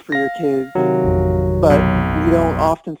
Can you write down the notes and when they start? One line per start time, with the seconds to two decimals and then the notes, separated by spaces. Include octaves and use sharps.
0.12 F5 A#6
0.75 C3 D#3 F#3
1.04 A1 F2
1.70 B1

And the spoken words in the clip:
for your kids. But we don't often